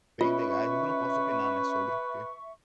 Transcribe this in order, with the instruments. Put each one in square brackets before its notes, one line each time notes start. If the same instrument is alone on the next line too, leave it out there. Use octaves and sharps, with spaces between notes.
[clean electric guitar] C#4 C#5 D#5 [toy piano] F4 [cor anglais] B4 [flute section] E5 C#6